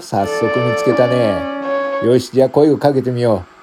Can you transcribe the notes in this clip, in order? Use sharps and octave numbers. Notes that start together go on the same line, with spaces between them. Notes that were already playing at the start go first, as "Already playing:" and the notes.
A4 D5
A4
C#4
C#5